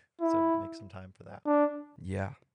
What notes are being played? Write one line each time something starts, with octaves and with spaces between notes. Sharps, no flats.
E4
D4